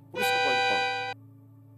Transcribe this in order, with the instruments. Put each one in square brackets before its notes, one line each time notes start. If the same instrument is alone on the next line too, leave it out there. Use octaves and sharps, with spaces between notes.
[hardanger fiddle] B4 G5